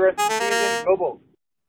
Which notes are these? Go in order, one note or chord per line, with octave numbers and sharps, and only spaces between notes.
G#4
A3
A#3
A#3